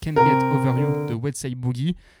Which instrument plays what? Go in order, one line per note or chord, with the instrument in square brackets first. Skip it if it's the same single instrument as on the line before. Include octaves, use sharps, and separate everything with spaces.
[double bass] C3 [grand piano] A#4
[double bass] D3